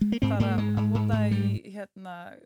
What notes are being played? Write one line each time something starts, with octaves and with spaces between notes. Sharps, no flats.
G#3
A#3
G#2 C4
G#2 A#3
G#2 G#3
G#2
G#2
G#2
G2 G3